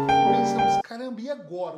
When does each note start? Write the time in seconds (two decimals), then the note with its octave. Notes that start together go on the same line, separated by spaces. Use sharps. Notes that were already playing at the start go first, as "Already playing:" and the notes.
Already playing: C#3 A5
0.09 G5
0.24 G3 A#3
0.59 G5